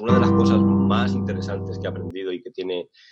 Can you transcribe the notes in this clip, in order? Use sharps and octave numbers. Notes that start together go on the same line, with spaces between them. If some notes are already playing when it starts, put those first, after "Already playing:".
F1 G2 G3 E4 G4 C6